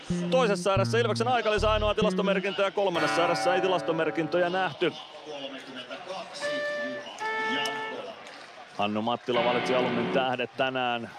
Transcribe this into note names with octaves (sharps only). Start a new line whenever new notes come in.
F3
A#2
D1
F#3
A2 D3
D5
A4
F2 D3 F#3 F#5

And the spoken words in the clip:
Toisessa erässä Ilveksen aikalisä ainoa tilastomerkintä ja kolmannessa erässä ei tilastomerkintöjä nähty. Hannu Mattila valitsi alumnin tähdet tänään.